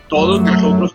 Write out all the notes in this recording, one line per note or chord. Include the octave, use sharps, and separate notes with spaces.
F#2 F#3 A3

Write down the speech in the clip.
todos nosotros